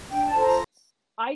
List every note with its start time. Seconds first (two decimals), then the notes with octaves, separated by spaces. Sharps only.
0.10 D4 G5
0.25 A5
0.34 F4 A4 C5
0.42 A#5